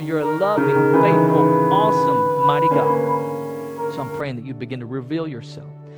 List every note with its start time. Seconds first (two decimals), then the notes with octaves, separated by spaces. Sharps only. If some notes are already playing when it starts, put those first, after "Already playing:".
Already playing: D#3
0.23 A#4
0.57 C#3 A#4
0.75 D#3
0.93 C#3 E3 B4
1.11 D#3
1.29 D#3 B4
2.71 A#3 C#4
3.78 A#4